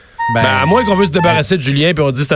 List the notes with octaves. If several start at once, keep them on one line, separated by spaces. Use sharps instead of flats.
A#5
A#5
A5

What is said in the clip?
Ben, Ben, à moins qu'on veut se débarrasser de Julien puis on dit que c'est